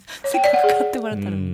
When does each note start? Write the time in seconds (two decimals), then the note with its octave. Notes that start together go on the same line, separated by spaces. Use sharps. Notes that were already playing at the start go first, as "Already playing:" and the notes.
0.24 C#5
0.34 G5
0.44 D5
0.54 F#5
0.64 G#4